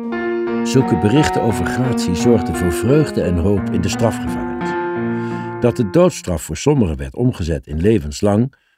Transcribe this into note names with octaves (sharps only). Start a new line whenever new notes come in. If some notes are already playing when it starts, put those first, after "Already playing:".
Already playing: A#3
F4
A#3
F#3
F#3
B2
A#3
B2
F4
G#3
G#3
A#2
B3
F3
F3
A#2
F3